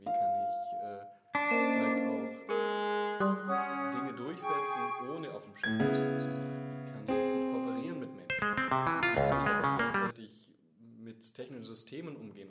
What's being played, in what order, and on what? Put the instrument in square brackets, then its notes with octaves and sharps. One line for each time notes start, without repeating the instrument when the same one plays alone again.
[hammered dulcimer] F5
[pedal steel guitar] D4 [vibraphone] C6
[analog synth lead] A#3 [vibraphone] C#4 C5 D#5
[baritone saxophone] G#3 [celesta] G#4 A#4
[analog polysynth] G3 [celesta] C6 D#6 F#6
[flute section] C#4 F#5 D#6
G#4 G5 C#6
[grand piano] A2 G#6
C#3 B3 E4
C4 G#4
[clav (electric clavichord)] C5
G#3
C4
C3
E3
F4
C#2
C#3
G#3
C#3
A#3
G3